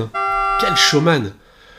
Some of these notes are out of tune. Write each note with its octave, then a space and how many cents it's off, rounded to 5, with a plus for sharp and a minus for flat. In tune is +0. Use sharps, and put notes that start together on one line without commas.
G4 +0 F5 -35